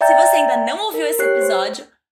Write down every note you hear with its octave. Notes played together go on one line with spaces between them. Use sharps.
D5 E5 G5 A#5 G6 A6
A#4
G4 C#5 F#6 C7
C5